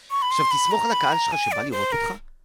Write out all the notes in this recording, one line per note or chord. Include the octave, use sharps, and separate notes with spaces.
C#6
B5
C6
B5
A#5
B5
A#5
G#5
D5
C5
A#4